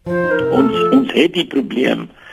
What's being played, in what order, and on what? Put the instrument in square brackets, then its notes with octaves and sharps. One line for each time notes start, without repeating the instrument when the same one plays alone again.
[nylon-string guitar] F3 [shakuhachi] C5
[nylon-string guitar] D#4
[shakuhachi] A#4
[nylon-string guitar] C3
[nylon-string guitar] A3 [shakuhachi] A4
[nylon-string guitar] F3 [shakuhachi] A4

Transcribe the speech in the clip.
ons ons het die probleem